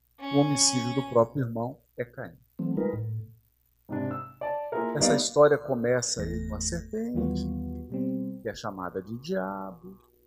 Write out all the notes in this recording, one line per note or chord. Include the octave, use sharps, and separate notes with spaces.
C#4
E3 F#3 A3 C4
G3 G#3 D#4 F4 A#4 B4
A2
G#2 C3 D4
E6
D5 A5
A#3 E4 F4 G#4 A#4
G3 A#3 B3 D#4 D5 F5
G1 E2 A3 A#6
D#2 E3 G3 B3 F4 F#4
B2 G3 C4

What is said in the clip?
o homicídio do próprio irmão, é Caim. Essa história começa aí com a serpente, que é chamada de diabo,